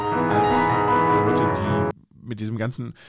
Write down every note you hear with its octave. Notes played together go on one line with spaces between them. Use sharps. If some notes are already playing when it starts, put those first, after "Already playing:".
Already playing: G#2 A#5
E3 B3
G#2 G#5
A#5
E3 B3
B5
G#2 A#5
E3 B3 B5
G#2 B5
E3 B3
F#2
C#3 E3